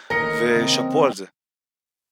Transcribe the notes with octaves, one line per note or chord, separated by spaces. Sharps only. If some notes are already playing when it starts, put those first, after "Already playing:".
A1 D#3 A#3 D#4 A#4 D#5 A#6 C#7
C#3 E3 F#3 C4